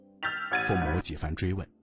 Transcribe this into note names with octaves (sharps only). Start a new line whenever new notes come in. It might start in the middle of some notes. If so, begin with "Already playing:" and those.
E6 F6 G6 A6 B6 F7
A1 F#5 G#6 A6 D#7
G#2 B5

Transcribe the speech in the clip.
父母几番追问。